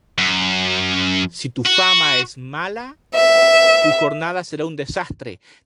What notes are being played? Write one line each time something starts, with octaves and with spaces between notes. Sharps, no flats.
F#2
F#4
E5